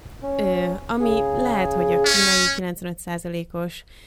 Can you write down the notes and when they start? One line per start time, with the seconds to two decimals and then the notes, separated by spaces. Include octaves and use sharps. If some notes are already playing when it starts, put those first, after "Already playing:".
0.23 C#4
1.00 C#3 G#4
2.05 C#4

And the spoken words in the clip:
ami lehet, hogy a kínai 95%-os